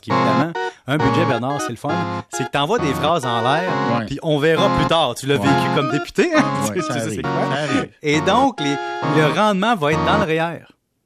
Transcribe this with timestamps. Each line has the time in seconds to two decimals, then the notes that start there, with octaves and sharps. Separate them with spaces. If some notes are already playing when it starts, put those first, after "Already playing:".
0.10 C3 F3 G#3 C4 A#4 C#5
0.55 F#4 A#4
0.99 A#2 G#3 C#4 F#4 A#4
1.29 F4 G#4
1.50 G#4
1.59 D#4 F#4
1.89 G#2 F3 C4 F4 G#4
2.33 F4 G#4
2.78 F2 D#3 F#3 C#4
3.23 F#4 A#4
3.67 C#3 G#3 C4
4.56 C3 F3 G#3 C4
5.45 C3 F3 G#3 F4 G#4
5.81 D#4
5.90 F4
6.34 C#3 G#3 C4 D#4
6.79 D#4
7.24 C#3 F#3 A#3 F4
7.68 D#4 F#4
8.13 F#2 F3 A#3 C#4
8.58 F4 G#4
9.02 C3 D#3 A#3 C#4
9.92 F2 D#3 A#3 C#4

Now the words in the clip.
qu'évidemment, un budget, Bernard, c'est le fun, c'est que tu envoies des phrases en l'air, puis on verra plus tard. Tu l'as vécu comme député, hein? tu, ça sais c'est quoi? Ça arrive. Et donc, les, le rendement va être dans le REER.